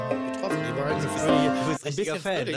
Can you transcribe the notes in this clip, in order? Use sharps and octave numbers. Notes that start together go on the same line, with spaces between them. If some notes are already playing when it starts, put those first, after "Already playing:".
Already playing: A3 C5 D#5
C4
D#3
G2
D#5
C4 D5 F5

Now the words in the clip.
betroffen. Die war halt eine fröhliche. du bist ein richtiger bisschen Fan, fröhlich.